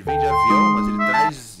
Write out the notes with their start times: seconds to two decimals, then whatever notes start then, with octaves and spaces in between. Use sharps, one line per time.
0.05 D2 A4 G5
0.31 C6
0.50 G#3 D#4 D#6
0.99 E5
1.13 A5